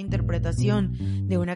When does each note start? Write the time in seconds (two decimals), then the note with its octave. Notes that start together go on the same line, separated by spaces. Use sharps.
0.08 A#1 G2
0.58 B2 C4
0.73 B1
1.00 G2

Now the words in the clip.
interpretación de una